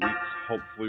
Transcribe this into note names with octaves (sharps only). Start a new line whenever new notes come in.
D6 F6 G6 A6 A#6 E7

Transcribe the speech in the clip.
weeks. Hopefully,